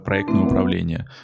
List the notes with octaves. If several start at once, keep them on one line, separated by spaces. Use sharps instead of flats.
D4
E3 A3 C4
B3